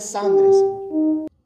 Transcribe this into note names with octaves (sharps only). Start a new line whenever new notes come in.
G4
D#4